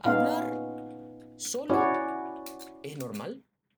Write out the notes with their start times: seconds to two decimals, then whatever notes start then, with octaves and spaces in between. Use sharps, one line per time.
0.05 A#2 B3 C#4 D#4 F5
1.70 C#4 E4 F#4 C#5 D5